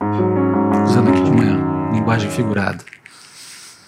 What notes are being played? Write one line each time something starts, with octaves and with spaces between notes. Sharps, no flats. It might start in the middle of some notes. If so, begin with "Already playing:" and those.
G#2
F#3
C#4
G#2
G#2
F#3
F#2
D#3